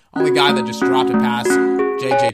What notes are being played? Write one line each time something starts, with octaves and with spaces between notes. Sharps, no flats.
C#4 F#4
A3
C#4 F#4
A3
C#4 F#4
G#4
C#5 G#5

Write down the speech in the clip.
Only guy that just dropped a pass, J.J.